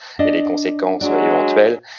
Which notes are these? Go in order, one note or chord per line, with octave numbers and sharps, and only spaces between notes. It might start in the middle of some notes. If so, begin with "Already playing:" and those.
D4 D#5
F#3 G#3 D4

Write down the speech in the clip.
et les conséquences éventuelles.